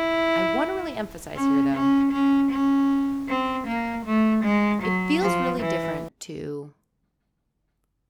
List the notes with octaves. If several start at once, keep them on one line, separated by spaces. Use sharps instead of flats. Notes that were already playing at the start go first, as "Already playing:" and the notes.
Already playing: E4
C#4
C#4
C#4
C#4
C4
A#3
A3
G#3
F#3
F3
E3